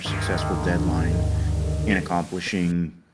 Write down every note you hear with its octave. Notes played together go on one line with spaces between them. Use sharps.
D2 G2 D3 D#3